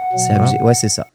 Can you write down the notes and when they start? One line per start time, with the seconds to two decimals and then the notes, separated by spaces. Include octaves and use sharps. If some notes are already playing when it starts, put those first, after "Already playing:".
Already playing: F#5
0.12 B2 F#3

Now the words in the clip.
C'est Voilà. abusé. Ouais, c'est ça.